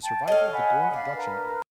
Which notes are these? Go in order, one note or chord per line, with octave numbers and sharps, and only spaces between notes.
G5 A5
A4 C#5 D#5 F5 G5
F#5 G#5 B5
D4 F5 B5
A#4 B4